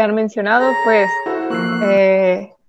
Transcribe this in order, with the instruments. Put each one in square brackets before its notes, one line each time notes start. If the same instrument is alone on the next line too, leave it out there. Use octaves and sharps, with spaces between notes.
[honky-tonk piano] G#4 A4 C#5 [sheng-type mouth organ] A#5
[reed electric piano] E4 [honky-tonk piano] F#4 A4 C5
[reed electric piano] F3 A#3 [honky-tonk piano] C#6 E6 C7 [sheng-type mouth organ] F#6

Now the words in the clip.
han mencionado, pues eh,